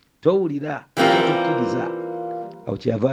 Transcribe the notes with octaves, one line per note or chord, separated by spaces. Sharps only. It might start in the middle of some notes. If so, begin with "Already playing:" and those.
E3 G3 A#3 C4 F4 A#4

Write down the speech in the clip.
towulira so tokkiriza. Awo kyeyava